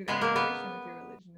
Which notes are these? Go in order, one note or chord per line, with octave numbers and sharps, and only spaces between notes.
C#3 G#3 B3
A#3
B3